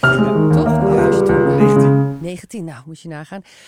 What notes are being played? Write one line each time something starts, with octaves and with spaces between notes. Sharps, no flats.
C3 F6
G#3
D#3
D#2
A#3
G3
C#2
G3
C#2
C#3
G#3
C#3